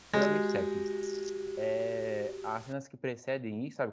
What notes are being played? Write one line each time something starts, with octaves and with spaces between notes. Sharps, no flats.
G#3 F#4 G4